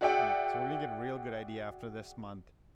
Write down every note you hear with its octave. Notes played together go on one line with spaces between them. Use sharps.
F#4 G#4 D5 E5 F#5 G5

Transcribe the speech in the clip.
Yeah. So we're gonna get a real good idea after this month